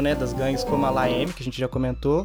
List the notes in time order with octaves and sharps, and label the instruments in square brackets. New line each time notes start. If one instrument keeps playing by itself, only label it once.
[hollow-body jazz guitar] G2 F3 D4
[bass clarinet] C4
[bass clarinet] F#2 [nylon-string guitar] B3 [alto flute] C5
[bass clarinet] F2 [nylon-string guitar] A2 [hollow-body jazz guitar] G3 [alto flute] A#5
[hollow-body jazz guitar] C#3 F3 G3 [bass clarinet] A#3 [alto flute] D#5